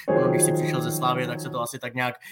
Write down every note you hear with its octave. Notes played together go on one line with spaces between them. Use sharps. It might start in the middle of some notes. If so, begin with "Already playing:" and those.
D#3 F3 F#3 G#4 C5 C#5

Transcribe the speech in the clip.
Ono, když si přišel ze Slávě, tak se to asi tak nějak